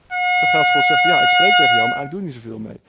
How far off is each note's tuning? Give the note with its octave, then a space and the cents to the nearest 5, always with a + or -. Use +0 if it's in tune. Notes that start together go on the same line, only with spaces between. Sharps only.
F#5 -45